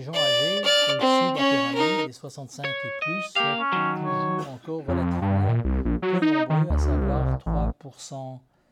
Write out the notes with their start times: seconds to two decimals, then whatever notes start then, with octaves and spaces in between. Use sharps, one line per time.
0.14 D5
0.64 D5 F6
1.01 C4
1.35 C#4 C#5
1.74 D#4 A#4
2.65 C#5
3.02 D#5
3.36 A#3 G4 F5
3.60 C#4
3.72 D#3 F#3
4.05 C#5
4.88 F2
5.22 G2
5.49 A#2
5.65 C2
5.85 A#1
6.02 F#3
6.22 D#4
6.50 D#3
6.70 D2
7.01 C2
7.46 A1